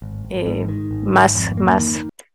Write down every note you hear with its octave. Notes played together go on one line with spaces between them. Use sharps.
G#1
G#1
G#2
D#3
G#1
G#1
F2
A#3
D#3